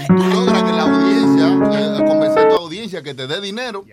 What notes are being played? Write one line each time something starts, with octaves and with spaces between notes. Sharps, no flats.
F#3
A3
C#4
C#3
G#3
D#4
A4